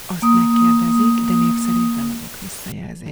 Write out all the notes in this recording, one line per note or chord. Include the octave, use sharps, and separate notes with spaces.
A#3 D#6